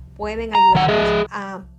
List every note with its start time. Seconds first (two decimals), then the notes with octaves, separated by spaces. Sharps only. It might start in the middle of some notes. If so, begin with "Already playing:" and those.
0.55 A#5
0.75 D#3 F#5
0.89 G#4 D#5 E5